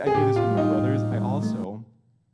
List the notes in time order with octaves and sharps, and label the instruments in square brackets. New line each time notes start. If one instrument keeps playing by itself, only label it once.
[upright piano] G#4
[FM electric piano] A2 [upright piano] G4
[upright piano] F4
[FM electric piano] E3 G3
[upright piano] D#4
[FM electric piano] A2
E3 G3
A3